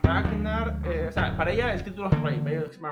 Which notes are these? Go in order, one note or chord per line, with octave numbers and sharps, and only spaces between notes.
F2 D#3 C4
D2 F3 G#3
D1 F#2 A2
D3 E3 A3 A#3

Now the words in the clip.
Ragnar. eh. O sea, para ella el título es rey. Para ella,